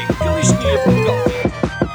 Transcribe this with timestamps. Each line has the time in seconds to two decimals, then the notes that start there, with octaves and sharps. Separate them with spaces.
0.21 E2 D#5
0.42 B2 F#3
0.64 E2 C#5
0.75 C5
0.86 B2 F#3 B4
0.97 A4
1.08 A2 B4